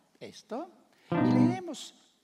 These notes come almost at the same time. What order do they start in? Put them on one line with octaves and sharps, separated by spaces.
F3 D4 D#4 B2 G3